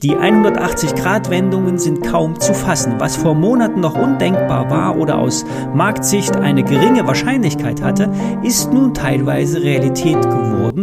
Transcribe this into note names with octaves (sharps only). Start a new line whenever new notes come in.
F3 G4
A4
A#3 A#4
A#4
C3 C5
C3
F3
A#3
C3 D5
C3
D#3
A#3
C3 F5
C3 D5
D#3 C5
A#3
C3
C3
G3 A#4
A#3 A#4
A4
A#4
D3
D3
G3
A#3
D3
D3
F3
C4
F4
A#2 G4
A#2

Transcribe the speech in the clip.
Die 180-Grad-Wendungen sind kaum zu fassen. Was vor Monaten noch undenkbar war oder aus Marktsicht eine geringe Wahrscheinlichkeit hatte, ist nun teilweise Realität geworden